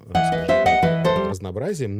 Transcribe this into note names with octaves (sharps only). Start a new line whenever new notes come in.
E3 D#5 F#5
B4 D#5
G3 B3 C5 E5
D#5 F#5
E3 B4 D#5
A4 C5
G3